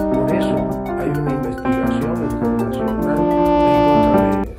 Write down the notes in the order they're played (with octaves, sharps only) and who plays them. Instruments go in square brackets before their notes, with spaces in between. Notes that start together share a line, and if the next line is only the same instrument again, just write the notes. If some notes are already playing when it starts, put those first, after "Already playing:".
Already playing: [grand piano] G3 [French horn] D#4
[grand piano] C3
G3
C3
G3
F4
D3
C4
C4
C4
A#2
A#2
D4
[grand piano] A#2 [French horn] A#3
[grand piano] G4
[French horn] C4
[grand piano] A3
[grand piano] F3 [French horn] D4
[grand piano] F3
F3
F3
F3
A2
G3